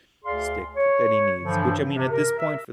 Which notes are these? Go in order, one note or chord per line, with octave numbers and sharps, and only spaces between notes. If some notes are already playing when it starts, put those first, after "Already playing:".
D2 G#4 D5 F5 C6
C#5
G2 D3 E3 F3
C3
A#4
E5